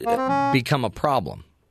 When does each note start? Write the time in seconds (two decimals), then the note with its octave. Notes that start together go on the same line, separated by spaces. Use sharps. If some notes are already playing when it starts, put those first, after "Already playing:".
0.06 A#3
0.17 C4
0.28 C#4